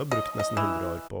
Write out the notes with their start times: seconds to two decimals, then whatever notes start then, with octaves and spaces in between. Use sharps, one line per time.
0.11 D#5
0.39 D#5
0.57 E3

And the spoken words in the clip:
jo brukt nesten 100 år på